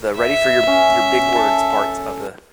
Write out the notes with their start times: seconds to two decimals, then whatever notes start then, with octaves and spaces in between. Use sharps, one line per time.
0.19 E5
0.67 C#4
1.36 A4 A5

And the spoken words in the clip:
the, ready for your, your big words part of the